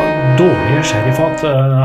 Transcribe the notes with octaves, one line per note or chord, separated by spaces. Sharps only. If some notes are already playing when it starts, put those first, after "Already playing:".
Already playing: D2 D#4 D#5
E3
C3
G3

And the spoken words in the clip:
dårlige sherryfat øh,